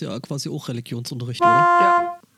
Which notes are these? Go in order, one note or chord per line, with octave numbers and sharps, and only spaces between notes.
F4